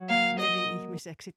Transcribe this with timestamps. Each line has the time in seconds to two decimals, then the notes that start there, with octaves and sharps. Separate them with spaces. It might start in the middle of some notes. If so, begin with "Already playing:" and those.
Already playing: F#3
0.09 A#3 F5
0.39 D#5